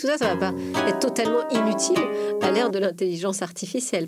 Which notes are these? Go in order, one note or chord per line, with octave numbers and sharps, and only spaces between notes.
F#2 C5 G#5 B5
D#4 E4 G4 C#5 F#5 G#5
D#4
G3 A3 C#4 E4
G#3 D5 D#5
C#4 D#4 G#4 C#5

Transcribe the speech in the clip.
Tout ça, ça ne va pas être totalement inutile à l'ère de l'intelligence artificielle.